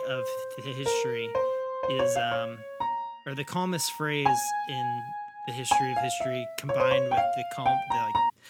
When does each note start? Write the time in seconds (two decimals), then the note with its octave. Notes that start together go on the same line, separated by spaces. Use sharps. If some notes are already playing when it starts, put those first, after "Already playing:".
Already playing: C5
0.86 A#4
1.35 C5
1.83 C5
1.99 C#5
2.16 F5
2.31 C#5
2.80 A#5
4.26 G#5
5.71 G#5
5.96 F5
6.20 E5
6.69 C#5
6.80 C5
6.91 C#5
7.11 G5
7.17 F5
7.66 G5
7.90 A#5
8.15 A#5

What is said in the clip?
of the history is um or the calmest phrase in the history of history combined with the calm the like